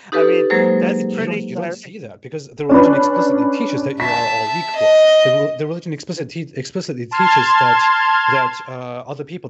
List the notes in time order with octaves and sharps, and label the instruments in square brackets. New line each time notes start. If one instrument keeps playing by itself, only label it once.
[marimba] D#4 G4 A4 B4
F#3 G#3 A#3 G#4 C5
[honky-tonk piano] C#4 D4 B4
[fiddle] E5 A5 [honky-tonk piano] B6
[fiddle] D#5
[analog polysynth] A5 C6 F6 G#6